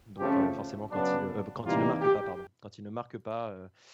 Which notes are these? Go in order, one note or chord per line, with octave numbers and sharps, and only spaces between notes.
F2 C#3 F3 A3 C#4 G4
C#3 F#3 B3 D4
C3 E3 G3 A#3 D#4 F4
G4